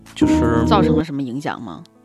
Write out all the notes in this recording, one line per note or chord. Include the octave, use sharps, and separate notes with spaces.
E2 D#4
E2
D#3 A#3
B3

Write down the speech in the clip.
就是造成了什么影响吗？